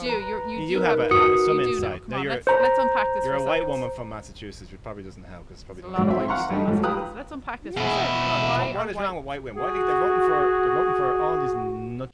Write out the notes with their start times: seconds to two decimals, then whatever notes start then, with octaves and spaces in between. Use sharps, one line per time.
0.06 B4 A#5
0.74 D#4 A#4 B4
1.11 F#4 D#6 C#7
2.47 C5 A#5
5.96 G#2 F#3 F#4 D5
6.08 C4 E5 C6
6.28 F5 F#5 A#5 C6 C#6
6.50 G3 A3 D4 D#4
6.68 G#2 F3 F#3 A3
6.83 G4 B4 F5 A#5 D#6 F#6
7.77 B2 E4
9.56 F#4 G#4